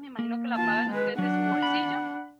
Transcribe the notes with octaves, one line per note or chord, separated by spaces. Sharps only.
A#3
F4 A5
G#3 B4
F#3 D4 F#5
B5